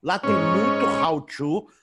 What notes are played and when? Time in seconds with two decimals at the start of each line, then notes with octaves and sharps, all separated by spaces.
0.24 G#2 C#4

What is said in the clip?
Lá tem muito how-to,